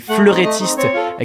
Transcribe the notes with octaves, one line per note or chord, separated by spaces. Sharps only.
A3 F#5
C4 D#4
A3 D#5
C4 D#4
C4 C#5
F4 A4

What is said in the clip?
fleurettiste euh,